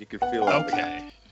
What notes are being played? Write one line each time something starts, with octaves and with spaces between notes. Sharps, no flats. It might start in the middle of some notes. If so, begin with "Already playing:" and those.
B3 F#5
F#5
D4 F5
D4 F#5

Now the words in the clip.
You could feel all the- Okay.